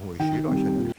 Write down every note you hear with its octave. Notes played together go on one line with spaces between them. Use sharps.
D#3 G5
G3 C4
A#2